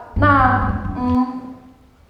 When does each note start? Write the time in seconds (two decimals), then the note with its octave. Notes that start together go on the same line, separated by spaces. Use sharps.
0.16 G2
0.39 G2
0.62 G2
0.69 F2
0.85 F2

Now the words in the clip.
那嗯，